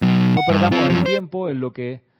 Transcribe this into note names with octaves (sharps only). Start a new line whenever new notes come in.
B2 F#3
F#5
G2
C4 F4
F#2 F3
C5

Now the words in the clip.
No perdamos el tiempo en lo que